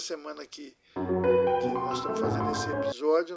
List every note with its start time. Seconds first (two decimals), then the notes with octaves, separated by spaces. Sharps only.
0.96 F#2
1.09 F#3
1.24 B4
1.47 G5
1.63 B2
1.75 C6
1.91 E6
2.09 A3
2.23 A1
2.40 C6
2.54 G6
2.73 C#4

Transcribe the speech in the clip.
semana que, que nós estamos fazendo esse episódio,